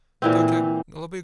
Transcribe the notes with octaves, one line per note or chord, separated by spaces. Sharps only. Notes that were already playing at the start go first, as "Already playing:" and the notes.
A#2 E3 C4